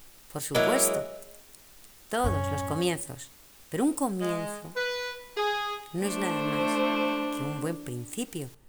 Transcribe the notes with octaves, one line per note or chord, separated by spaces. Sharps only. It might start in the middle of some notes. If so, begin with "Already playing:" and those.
F#3 G#3 A#3 E4
F#2 A2 C#4
G#3
B4
G#4
A3 D4 C5